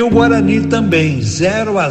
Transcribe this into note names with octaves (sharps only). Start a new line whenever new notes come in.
F#2 D#3